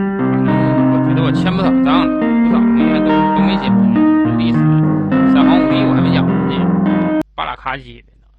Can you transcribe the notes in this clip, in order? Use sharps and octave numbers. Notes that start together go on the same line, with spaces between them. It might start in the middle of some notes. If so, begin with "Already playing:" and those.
Already playing: G3
C3
D#4
C3
D#3
F2
C4
D#4
A#3
G3
D#4
A#4
G3
A#2
D#4
A#2
D#3
G2
C4
D#4
C3
F2
G3
F2
D#4